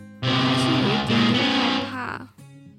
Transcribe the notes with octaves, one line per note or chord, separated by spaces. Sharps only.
C3 B3
C#2
A#2 G#3
B3 C#4